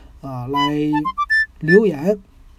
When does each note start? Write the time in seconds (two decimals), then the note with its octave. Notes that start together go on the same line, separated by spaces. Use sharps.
0.54 B5
0.93 A5
1.05 C6
1.18 D6
1.30 A6
1.68 A6